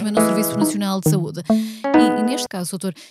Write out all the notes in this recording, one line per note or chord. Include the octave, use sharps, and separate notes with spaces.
E3 G#3 A3
D#4
D#3
A3
C#4
G#3 B3 D#4